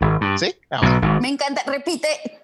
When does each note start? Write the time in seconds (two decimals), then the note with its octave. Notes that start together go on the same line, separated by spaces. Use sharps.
0.01 G#1 G#2
0.21 G2
0.82 B1 B2
1.02 G#1 G#2